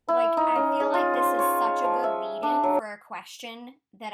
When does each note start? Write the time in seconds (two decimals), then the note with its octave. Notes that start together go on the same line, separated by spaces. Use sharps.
0.09 E4
0.37 D#4
0.56 C#4
0.80 G#4
0.94 F4
1.14 C5
1.39 C#5
1.84 F3
2.04 E5
2.43 D4
2.63 F#3